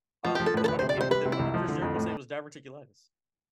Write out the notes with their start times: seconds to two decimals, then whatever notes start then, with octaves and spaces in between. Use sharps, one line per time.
0.25 F3 F4
0.35 F3 G4
0.46 A4
0.54 A2 B4
0.64 A4
0.68 D2 B4
0.79 C3 C5
0.89 D5
0.97 C3 C5
1.11 G3 B4
1.25 C3
1.32 E4
1.39 C2
1.54 F3
1.68 D3
1.82 F2
1.96 A2